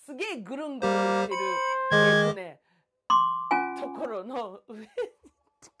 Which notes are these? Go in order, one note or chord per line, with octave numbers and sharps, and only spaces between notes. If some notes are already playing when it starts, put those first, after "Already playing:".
G3 A#3 G4 C5
C5 B5 C#7
D#3 G#3 D#5 D6 G#6
C6 D6
C#4 F4 G#5